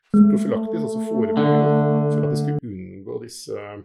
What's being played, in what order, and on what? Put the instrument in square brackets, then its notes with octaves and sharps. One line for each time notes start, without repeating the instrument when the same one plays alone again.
[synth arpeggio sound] G#3 [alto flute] A3
[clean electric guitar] D3